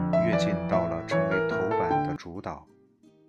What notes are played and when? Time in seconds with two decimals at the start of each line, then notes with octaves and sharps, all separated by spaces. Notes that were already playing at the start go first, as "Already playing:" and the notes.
Already playing: F2 D3
0.13 E5
0.32 E3 D5
0.73 A2 E5
1.11 E3 C#5
1.31 A#4
1.50 A2 A#4
1.71 A4
1.90 D3 G5